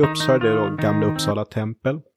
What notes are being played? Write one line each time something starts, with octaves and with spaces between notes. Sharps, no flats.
D#3 D#4
D#4
D#3 F4
D#3 D#4
C4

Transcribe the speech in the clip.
Uppsala, det är då gamla Uppsala tempel.